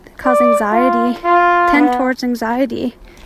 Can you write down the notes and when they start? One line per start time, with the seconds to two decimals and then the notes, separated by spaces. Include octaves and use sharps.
0.25 D5
0.72 F4
1.25 F4
1.75 B3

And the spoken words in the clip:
cause anxiety, tend towards anxiety.